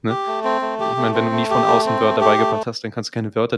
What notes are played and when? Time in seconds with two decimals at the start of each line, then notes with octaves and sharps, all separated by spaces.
0.09 G4
0.27 A3
0.44 C4
0.61 A3
0.80 G4
0.97 A3
1.14 C4
1.32 A3
1.50 G4
1.67 A3
1.86 C4
2.03 A3
2.21 G4
2.38 A3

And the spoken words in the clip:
Ne? Ich meine, wenn du nie von außen Wörter beigebracht hast, dann kannst du keine Wörter